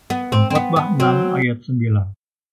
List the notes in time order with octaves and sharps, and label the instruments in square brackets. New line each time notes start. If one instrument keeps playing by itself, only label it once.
[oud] B3
C4
C4
B3
B3
[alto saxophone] F#3 [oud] C4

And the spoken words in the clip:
Pengkhotbah 6 ayat 9.